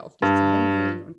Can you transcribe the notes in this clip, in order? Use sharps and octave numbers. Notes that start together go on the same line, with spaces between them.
G2